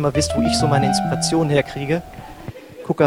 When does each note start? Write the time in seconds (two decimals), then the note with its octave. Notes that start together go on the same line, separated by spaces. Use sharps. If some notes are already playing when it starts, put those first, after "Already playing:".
0.15 E2 D5
0.30 E5
0.37 A#3
0.45 F5
0.60 B2 F#5
0.75 G5
0.82 G3 F#5
0.90 G5
1.05 E3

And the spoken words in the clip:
mal wisst, wo ich so meine Inspiration herkriege. Gucke